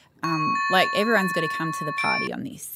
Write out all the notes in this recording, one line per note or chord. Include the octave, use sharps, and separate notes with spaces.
C#6
A6
D7